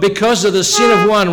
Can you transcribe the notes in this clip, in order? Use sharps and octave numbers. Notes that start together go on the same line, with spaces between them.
G#4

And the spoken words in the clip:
because of the sin of one,